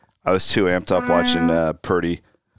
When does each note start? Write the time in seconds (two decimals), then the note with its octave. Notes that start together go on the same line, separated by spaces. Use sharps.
0.93 B3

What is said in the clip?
I was too amped up watching uh, Purdy